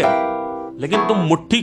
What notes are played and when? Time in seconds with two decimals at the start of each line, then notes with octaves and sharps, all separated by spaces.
0.03 G4 A#4 B4 E5 F5 G5
0.93 F#3 A3 B3 E4 G#4